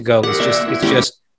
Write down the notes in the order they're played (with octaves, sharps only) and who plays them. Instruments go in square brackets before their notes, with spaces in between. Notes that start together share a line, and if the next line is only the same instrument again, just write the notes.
[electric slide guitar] G4 A#4 [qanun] F#5
[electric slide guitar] A#3 D5 [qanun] E5
[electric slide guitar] E4
[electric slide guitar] G#2 A3 [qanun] C#4 G4 B5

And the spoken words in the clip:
go is just it's just